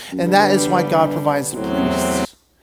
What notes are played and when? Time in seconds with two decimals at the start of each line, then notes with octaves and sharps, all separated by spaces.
0.12 F#2
0.24 G2 D3 G3 B3 D4
1.53 B2
1.57 E2 A2 C3 F#3 C4